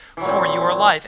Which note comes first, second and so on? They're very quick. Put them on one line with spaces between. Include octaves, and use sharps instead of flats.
E3 F#3 A#2 C4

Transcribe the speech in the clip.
for your life.